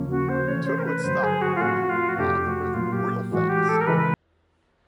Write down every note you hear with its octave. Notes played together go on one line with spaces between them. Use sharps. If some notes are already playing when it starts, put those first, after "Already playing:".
Already playing: D#2 C#3 F3 A#3 C#4
F#4
C5
C3 E3 A3 C#4 C#5
C#5
C5
A#4
B4
G2 D3 F#3 C5
G#4
F#4
F4
A2 F3 A3 C4 F#4
F4
F#4
F2 C3 F3 A3 D4 G4
F#4
A#2 F#3 A#3 F4
G4
A2 E3 G#3 F#4
G4
A4
A#4
C#3 E3 G#3 B4